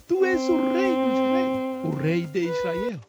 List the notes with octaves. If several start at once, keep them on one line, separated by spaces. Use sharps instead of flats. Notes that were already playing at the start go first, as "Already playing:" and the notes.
C4
B4